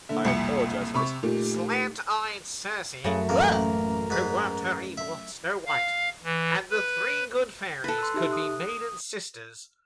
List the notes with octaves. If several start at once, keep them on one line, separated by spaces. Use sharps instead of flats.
B1 D3 A#3 E5
C2 F2 C#7
C3 B5 C#6
A#2 A3 D#4 G4
F#2 C#3 A3
A1 A#3 A#4
G#2 B4
E5
F5
E3
B4
A4 B4
C6 E6
D#4 G4 E5
D#6 F#6
D#6